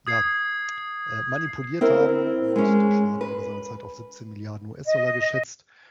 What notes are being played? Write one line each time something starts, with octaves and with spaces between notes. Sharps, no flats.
D#6 G#6 C7
C4 E4 A#4 C5
G#3 C#4
B4
D#5